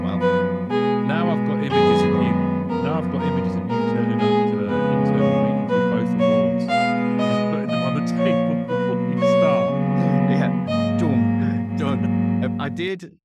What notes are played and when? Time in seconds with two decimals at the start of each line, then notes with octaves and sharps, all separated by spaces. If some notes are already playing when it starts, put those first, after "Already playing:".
Already playing: F#2 F3 B3
0.20 B4
0.70 B2 G#3 B3 G#4
1.69 F#2 D#3 G#3 B3 G#4
2.69 F#2 F3 B3 A#4
3.18 A#4
3.69 A#2 G#3 B3 A#4
4.19 G#4
4.68 F2 C#3 G#3 B3 B4
5.19 C#5
5.68 B2 F#3 A#3 B4
6.18 C#5
6.68 B2 G#3 B3 F5
7.18 D#5
7.68 A#2 F3 A#3 D#5
8.18 C#5
8.67 B2 F#3 A#3 B4
9.17 C#5
9.67 D#2 C#3 F#3 B3
10.67 G#2 F#3 A#3 D#5
11.67 G#2 F#3 A#3